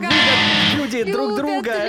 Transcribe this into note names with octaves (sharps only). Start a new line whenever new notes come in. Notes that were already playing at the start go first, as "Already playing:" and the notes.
G#2 D4